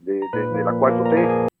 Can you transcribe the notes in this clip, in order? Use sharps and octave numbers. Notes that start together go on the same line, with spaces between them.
A#5
A#2 B4 B5
F3 A#3
A#2
F3 A#3
A#2 A#4 A#5
G#4 G#5
F3 A#3
G#4 G#5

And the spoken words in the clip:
de, de la 4T